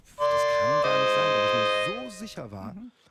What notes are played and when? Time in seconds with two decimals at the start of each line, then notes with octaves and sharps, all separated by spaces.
0.20 D5 C6
0.84 C5 D#5